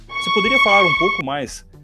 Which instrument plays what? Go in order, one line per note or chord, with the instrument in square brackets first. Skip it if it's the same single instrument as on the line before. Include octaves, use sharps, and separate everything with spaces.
[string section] C#6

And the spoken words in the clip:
Você poderia falar um pouco mais